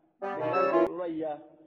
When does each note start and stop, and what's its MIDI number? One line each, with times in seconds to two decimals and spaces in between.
0.22 0.32 55
0.22 0.32 59
0.39 0.52 43
0.39 0.52 47
0.53 0.71 49
0.53 0.71 55
0.53 0.71 73
0.53 0.71 88
0.72 0.83 52
0.72 0.83 58
0.72 0.83 61
0.72 0.83 64
0.72 0.83 65